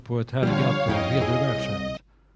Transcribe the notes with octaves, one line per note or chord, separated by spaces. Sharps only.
D3 F3 G3 C#5 F5
F2 E4 D#5 G5
E4 G#4
C2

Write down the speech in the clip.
på ett helgat och hedervärt sätt.